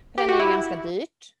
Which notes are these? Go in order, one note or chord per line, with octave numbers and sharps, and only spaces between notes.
G4
F#4
E4